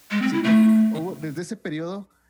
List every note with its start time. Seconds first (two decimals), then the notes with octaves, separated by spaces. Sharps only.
0.11 G#3
0.22 C4
0.33 E4
0.44 A3